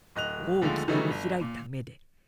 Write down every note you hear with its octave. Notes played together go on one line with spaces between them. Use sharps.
D1 D#5 F#6 F7
D#2 D3 F3 G#3 A3 F7
C#3 E3 F#3 G3 A3 D#4
G1
A#2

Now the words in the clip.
大きく見開いた目で